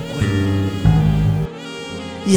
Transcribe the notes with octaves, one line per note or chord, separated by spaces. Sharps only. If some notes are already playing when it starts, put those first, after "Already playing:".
G2
G#1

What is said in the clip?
cuerpo. Y